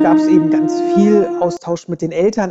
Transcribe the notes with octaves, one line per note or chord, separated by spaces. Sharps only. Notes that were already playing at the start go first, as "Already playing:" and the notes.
Already playing: D#4
F4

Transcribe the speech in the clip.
gab es eben ganz viel Austausch mit den Eltern.